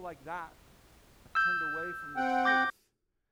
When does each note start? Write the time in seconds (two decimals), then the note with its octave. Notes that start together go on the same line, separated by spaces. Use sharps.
1.35 E6 G6
2.16 C4 F#5 G5
2.45 D6 G6 A#6